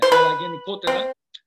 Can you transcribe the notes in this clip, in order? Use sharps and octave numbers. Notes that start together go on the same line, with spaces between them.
C5
B4
C4